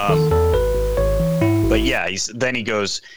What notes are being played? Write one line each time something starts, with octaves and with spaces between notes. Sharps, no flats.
D#3 A4
E2 A4
G#1 B4
G#1
G#1 C#5
E3
G#2 E4
G#1